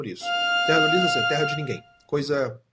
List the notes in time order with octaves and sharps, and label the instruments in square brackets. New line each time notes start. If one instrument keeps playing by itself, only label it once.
[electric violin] F5 F6